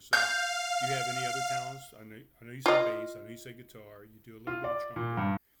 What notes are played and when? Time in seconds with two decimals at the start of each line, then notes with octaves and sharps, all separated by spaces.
0.13 F5 G6
2.66 F4 D#5
4.47 F4
4.64 D5
4.96 A#2
5.17 G2